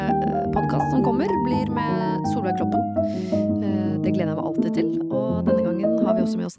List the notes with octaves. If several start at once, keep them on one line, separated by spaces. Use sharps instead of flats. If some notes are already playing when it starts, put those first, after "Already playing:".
Already playing: D#2
G3 G5
G3
F5
D#2
G#5
D3
D#2 G#5
G3
A5
G3
A#5
D#2
G#2 A5
D#3
B5
F#3
A#5
D#3
G#2 G5
F#3
F#5
G#2
F5
G#2
G#2 E5
F#3
G#2 D#5
G#2
G#2
D#3
G#2
D#3
E3
A3
E3
E3
C3 C5
F2
A3 C5
E3
E3 D#5
A3
E5
A3